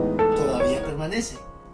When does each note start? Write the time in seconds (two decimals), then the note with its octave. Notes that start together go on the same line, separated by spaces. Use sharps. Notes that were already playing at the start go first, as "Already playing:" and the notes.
Already playing: A2 E3 G#3 B3 D#4
0.19 A4
0.60 C#5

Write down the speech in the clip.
todavía permanece.